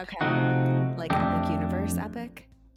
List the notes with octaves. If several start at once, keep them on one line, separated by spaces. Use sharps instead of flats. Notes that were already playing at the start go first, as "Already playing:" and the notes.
C3 F3 A3 D#4 F#4
F2 A3 D4 G4